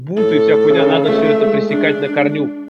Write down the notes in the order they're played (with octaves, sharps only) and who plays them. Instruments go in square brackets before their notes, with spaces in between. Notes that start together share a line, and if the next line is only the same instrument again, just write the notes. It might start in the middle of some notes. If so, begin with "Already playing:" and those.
[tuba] A2 [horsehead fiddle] A4
[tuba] C#3
[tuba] C#2 [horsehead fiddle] A3 E5
[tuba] G#3
[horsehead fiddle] D4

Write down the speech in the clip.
бунты и вся хуйня, надо все это пресекать на корню.